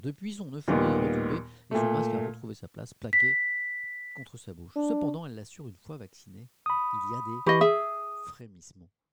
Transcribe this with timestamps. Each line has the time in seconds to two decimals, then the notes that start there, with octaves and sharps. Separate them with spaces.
0.68 D#2 A#2 D#3 G3 B3
1.71 A#2 A3
3.13 B6
4.76 D4
6.66 B5 D#6
7.46 E3 G4 D#5 B5 C#6
7.61 G#4 E5 D#6